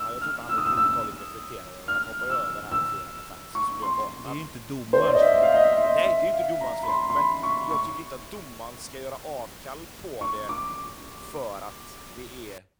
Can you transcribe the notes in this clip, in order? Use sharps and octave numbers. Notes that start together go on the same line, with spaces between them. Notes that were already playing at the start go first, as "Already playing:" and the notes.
Already playing: E6
F6
E6
D#6
E6
E6
F6
F6
E6
E6
C#6
C6
C5
C#5
D5
D#5
E5
E5
F5
D#5
E5
E5
D#5
E5
F5
A#5
B5
C6
C6
B5
C#6
C#6
C#6
D6